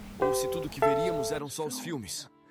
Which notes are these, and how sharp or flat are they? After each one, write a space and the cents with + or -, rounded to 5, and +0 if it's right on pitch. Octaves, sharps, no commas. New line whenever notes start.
G4 -10 C5 -40
A4 +0 E5 +35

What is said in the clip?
ou se tudo que veríamos eram só os filmes.